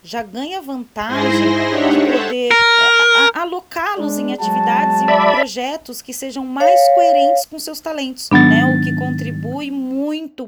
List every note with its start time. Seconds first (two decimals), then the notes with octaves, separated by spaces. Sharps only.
1.07 G#2 E4 G#4 C5 C6 A#6
1.67 D4 D#4 G4 C#5 E5 F#5
2.02 A4 C5 C#5 E5 F#5 A5
2.51 A#4
3.98 G#3 D4
4.41 F#3 G#3 F#4 A5
5.08 D5 E5 B5
6.60 C#5 F5
8.32 G#2 D#3 F#3 B3 D4 A6